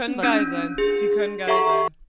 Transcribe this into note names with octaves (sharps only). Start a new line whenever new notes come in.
C#4 D4 G6
G#4
G4 A4 E5 F#5 A#5 C#6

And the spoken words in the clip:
können was- geil sein. Sie können geil sein.